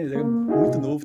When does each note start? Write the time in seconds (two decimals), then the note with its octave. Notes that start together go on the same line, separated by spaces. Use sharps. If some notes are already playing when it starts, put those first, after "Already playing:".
0.15 A#3
0.48 D#4 E4 F#4 G#4 D#5
0.67 C3